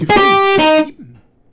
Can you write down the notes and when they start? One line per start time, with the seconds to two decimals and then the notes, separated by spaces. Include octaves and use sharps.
0.10 G#4
0.17 G4
0.58 D#4